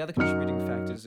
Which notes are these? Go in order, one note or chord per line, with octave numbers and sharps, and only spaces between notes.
F#2 F#3 D#4 F6 C#7